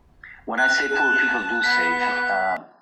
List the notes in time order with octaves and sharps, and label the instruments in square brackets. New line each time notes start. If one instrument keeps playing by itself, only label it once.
[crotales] F#6
[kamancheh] A5
[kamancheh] B3 [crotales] B6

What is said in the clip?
when I say poor people do save, uh,